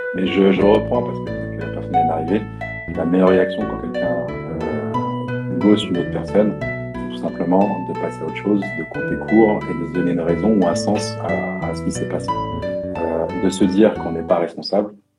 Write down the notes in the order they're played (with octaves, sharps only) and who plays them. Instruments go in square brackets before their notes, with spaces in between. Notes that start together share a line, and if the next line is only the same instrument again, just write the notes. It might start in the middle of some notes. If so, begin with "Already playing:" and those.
Already playing: [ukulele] B4
[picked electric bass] A2
[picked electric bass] F#2 [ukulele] F#4
[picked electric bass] A1 A2 [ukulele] D5
[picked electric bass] B1 B2 [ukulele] B5
[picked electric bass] A1 A2 [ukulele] D5
[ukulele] B4
F#5
A4
E5
[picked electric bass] E2
[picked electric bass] F#2 [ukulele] F#4
[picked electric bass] F#2 [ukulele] D5
[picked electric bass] A1 A2 [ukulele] F#4
[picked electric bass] B1 B2
[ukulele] D5
[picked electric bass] B1 B2
[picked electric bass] D2 D3 [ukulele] E4
[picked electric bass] E2 E3
[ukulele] A4
[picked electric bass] A2 A3
[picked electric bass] B2 B3 [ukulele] B5
[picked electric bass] B2 B3 [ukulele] B4
[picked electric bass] F#3
[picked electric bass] A2 A3 [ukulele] E4
[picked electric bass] A3
F#2 F#3
[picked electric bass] D3 [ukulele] D5
[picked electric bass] E2 E3
[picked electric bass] D2 D3 [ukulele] A4
[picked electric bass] B1 B2 [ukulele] E5
[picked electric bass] B1 B2 [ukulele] E4
[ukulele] D5
A5
A4
A4
E5
[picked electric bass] D3 [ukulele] B4
[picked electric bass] E3
D2 D3
[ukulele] E5
E4
B4
[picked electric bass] E2 E3 [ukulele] E4
[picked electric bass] B3 [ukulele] D5
[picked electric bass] A2 A3
[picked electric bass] A2 A3 [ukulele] A4
[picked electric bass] A3
[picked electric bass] F#2 F#3 [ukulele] E5
[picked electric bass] E2 E3 [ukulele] E4
[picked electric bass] B1 B2 [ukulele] D5
[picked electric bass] F#2
[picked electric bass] A1 A2 [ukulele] B5
[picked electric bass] E2
[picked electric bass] F#2 [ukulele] D5
[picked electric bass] F#2
[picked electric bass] E2 [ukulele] A5
[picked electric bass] F#2 [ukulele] A4
[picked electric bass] A2
F#2
[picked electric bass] F#2 [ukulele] D4
[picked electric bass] E2 [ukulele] F#4
[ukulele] E4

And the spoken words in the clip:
Mais je, je, reprends parce que peut-être que la personne vient d'arriver. La meilleure réaction quand quelqu'un euh, ghost une autre personne, c'est tout simplement de passer à autre chose, de couper court et de se donner une raison ou un sens à, ce qui s'est passé. Euh, de se dire qu'on n'est pas responsable,